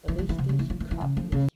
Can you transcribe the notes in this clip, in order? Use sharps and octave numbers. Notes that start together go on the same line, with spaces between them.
E3
F3
E3
C3
C#3
E3
F3
E3
E3
C#3
F3
C#3